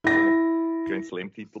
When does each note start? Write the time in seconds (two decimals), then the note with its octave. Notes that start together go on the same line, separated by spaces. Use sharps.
0.04 E4 A#6